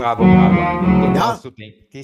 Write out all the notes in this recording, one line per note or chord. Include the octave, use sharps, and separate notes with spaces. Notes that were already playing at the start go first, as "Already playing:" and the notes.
D#2 D#3 F#3
F3
D2 C#3 E3 F#3